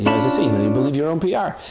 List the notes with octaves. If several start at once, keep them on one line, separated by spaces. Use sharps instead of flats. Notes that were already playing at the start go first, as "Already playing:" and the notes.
C#4 D4 F4 A5 B5